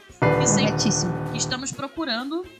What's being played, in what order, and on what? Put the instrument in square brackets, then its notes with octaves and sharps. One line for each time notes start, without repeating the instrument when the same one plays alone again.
[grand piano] D#1 D3 B4 D5 C7